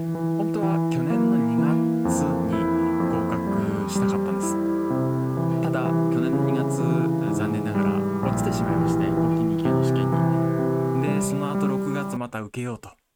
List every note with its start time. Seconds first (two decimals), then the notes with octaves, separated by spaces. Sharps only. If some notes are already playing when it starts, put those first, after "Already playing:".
Already playing: E3
0.15 E3
0.63 E3
1.10 A#3
1.58 E3
2.05 F2
2.53 E4
3.00 F2
3.47 G3
3.95 G3
4.43 E4
4.90 C3
5.37 E3
5.85 E3
6.33 C#3
6.80 E3
7.27 G#2
7.75 G3
8.23 A#1
8.70 E3
9.17 E3
9.65 C3
10.12 E3
10.59 C3
11.07 G3
11.55 G3